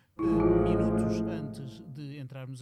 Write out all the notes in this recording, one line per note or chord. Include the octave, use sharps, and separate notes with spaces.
A1 A2 F3 G#3 E4
F4